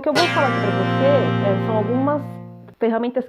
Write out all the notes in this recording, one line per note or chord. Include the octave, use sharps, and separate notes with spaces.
A#2 F3 G3 A#3 C4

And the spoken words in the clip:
que eu vou falar aqui para você é, são algumas ferramentas